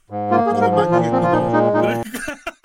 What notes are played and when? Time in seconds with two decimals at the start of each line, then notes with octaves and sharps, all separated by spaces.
0.10 G#2
0.31 A#3 F4
0.46 G#4
0.51 G#2
0.61 A#4
0.71 F3
0.77 G#4
0.91 A#2 F4
1.12 F3 C4
1.23 F4
1.32 A#2 D#4
1.53 G#3 D#4
1.74 A#2 D#4